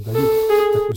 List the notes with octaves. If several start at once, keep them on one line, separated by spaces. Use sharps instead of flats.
A4
G#4